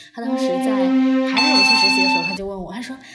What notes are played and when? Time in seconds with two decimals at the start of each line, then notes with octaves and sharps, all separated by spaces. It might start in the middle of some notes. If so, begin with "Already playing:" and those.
0.22 C4
1.38 A5